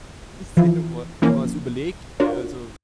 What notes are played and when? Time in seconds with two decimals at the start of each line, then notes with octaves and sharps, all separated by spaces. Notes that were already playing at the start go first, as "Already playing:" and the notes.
0.57 E3 F3 E4 F4
1.22 E3 F3 A#3 C#4
2.20 D4 F4 F#4 A#4 C#5